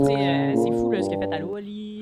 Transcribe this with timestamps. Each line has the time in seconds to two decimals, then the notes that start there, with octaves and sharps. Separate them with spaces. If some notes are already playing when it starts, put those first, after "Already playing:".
Already playing: C#3
0.53 A#2
0.97 G2